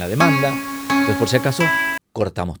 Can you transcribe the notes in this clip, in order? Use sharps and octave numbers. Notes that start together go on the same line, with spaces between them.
C#4
C#4
E4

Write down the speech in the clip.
la demanda. Entonces, por si acaso, cortamos